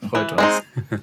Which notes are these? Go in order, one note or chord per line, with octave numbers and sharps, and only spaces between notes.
E3
G#3 C4 D#4